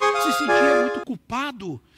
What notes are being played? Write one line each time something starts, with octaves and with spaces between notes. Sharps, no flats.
G#4 C5 C6 C#6 D#6
F5 D#6
F4 G#4 D5 G#5